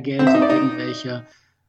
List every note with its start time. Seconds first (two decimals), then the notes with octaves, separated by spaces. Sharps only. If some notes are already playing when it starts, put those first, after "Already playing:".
0.19 C4
0.27 E5
0.34 D#4
0.42 D5
0.50 D#4